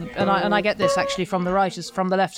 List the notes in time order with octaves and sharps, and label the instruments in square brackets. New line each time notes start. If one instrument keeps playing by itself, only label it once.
[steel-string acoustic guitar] F3
C#5